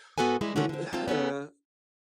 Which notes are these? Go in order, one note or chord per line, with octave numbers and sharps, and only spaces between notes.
G#2 B3 F#4 A4 B4 G#5
E3 G3 G#3 E4 G#4
D3 G#3 A3 C#4 F#4
D3 C4
C4 D#4 F4 A4
B3 C#4 D#4 A4